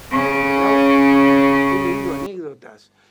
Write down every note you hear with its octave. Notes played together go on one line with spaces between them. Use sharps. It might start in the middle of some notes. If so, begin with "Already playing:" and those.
C#3 C#4